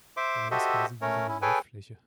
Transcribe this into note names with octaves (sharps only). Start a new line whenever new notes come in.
C5 E5 C6 D6
F#4 G4 A4 C5 D#5 E5
A3 C#4 A#4 C#5
C#4 E4
G#4 A4 B4 C#5 G5 G#5